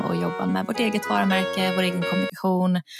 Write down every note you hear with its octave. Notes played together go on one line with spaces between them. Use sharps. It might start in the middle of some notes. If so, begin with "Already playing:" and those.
Already playing: F2 F#4 A#4
F#3
F#3
F2 G#4 B4
F2 G#4 B4
F2 A#4 C#5
C#3 A#4 C#5
F#2
A#4 C#5